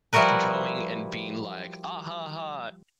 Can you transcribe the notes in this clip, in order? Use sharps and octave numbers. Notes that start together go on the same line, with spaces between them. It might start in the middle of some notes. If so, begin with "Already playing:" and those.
F3 G3 E4 F#4 A#4 B4